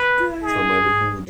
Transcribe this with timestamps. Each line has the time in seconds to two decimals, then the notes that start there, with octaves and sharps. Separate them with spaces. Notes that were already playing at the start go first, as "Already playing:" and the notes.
Already playing: B4
0.43 G#4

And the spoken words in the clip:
Das war Geil. meine Mut.